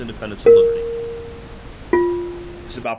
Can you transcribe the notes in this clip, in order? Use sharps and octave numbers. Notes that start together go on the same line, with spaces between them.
A#4
F4